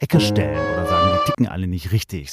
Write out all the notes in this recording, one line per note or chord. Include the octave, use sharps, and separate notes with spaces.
G#2
C#5
D5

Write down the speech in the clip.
Ecke stellen oder sagen, die ticken alle nicht richtig.